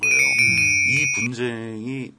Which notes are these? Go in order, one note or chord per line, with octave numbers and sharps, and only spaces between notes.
D#7
D7
C#7
D7
D#7
D#7